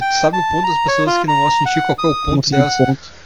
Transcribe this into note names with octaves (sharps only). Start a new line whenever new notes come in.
G5
A5
A#5
C#5
F4
A#5
F#5
D#6
F#5